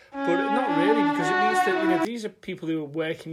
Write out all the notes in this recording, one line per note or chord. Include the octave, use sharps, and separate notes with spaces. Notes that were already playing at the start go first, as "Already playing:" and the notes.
C#4
D4
F#4
E4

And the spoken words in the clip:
But not really, because it means that, you know, these are people who are working